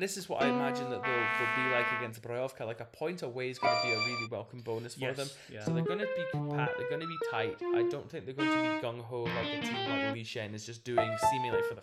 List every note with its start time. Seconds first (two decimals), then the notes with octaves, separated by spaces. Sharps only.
0.41 B3 B4
1.04 A3
3.63 D#5 F5 B5 D6 D7
5.67 E3
5.86 G#4
6.02 C5
6.33 D3
6.67 B4
7.02 E6
7.21 A#4
7.61 F4
8.40 D#4
9.26 F2
9.43 D4
9.62 A#3
9.74 G4
9.86 C#4
10.98 E5
11.23 A5
11.52 A#4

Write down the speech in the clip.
this is what I imagine that they'll they'll be like against Zbrojovka. Like a point away is going to be a really welcome bonus for Yes, them. yeah. So they're going to be compact. They're going to be tight. I don't think they're going to be gung ho like a team like Líšeň is just doing seemingly for the